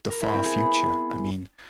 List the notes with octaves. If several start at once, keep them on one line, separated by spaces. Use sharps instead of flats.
A#4
E4
C4
G#4
B3